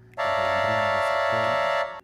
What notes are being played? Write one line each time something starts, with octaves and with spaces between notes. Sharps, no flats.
C#5 D5 E5 F5 A5 A#5